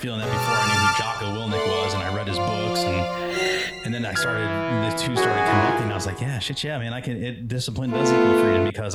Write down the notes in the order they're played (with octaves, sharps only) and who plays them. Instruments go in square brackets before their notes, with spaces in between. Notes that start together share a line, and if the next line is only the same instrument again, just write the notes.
[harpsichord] B2 F#3 G#3 [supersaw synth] A5 D6 F6
[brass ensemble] A3 A4 [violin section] D5 F#5 C6
[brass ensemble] F3 [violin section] F4 D5 F5
[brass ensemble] D#3 F#3 F#4 [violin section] F6 B6 C7
[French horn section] E3 [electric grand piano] F6 G#6
[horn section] F#2 F#4 [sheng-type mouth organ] G#4 G#5
[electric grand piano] G#2 E4 [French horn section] D#3 G#3 F4
[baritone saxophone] A3 [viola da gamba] B3 F4